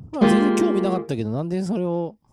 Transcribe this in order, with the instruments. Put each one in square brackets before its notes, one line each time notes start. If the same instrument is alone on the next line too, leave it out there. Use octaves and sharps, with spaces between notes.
[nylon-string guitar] G#3 A#3 F4 G4 G#4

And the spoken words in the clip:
まあ全然興味なかったけど、なんでそれを